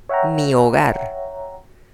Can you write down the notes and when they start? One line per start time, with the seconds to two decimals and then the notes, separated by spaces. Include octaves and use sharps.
0.09 C#5 E5 F#5 G5 A#5